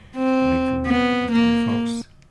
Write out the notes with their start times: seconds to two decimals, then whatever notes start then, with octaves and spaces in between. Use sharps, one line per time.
0.16 C4
0.86 B3
1.32 A#3